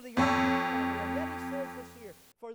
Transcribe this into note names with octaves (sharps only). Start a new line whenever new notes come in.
F2 C#5 E6